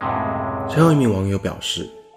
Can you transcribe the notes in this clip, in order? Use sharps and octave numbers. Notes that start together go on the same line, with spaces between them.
C#2 F#2 A2 C3 G#3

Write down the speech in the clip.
曾有一名网友表示，